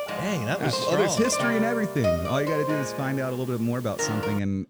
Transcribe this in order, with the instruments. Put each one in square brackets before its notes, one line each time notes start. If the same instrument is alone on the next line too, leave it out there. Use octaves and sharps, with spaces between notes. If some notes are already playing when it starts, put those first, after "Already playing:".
Already playing: [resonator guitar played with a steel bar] D5
G#2 F3 G#3
C5
D5
C5
D5
C3 G3 A#3
D#5
D5
C5
A#2 G#3
G2 D3 F3 A#4
A#4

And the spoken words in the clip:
Dang, that was well, strong. there's history and everything. All you got to do is find out a little bit more about something, and